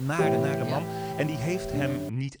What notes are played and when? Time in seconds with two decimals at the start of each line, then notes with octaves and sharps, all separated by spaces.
0.19 A2 E3 G4
1.73 F#2 D3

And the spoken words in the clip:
nare, nare Ja. man. En die heeft hem niet